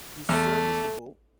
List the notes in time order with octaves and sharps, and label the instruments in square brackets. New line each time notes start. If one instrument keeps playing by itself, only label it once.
[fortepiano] E2 [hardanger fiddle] A3